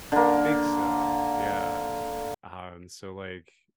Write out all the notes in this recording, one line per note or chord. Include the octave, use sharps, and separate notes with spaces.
D3 A#3